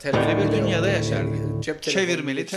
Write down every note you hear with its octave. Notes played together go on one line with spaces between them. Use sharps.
D2 A2 D#3